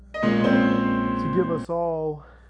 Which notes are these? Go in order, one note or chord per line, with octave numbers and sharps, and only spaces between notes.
D#5
A#2 G#3 C#4 C#5
C4 C5